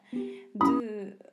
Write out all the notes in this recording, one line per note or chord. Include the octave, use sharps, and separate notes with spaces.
B3 G4
C#4 E4 G4 B5 D#6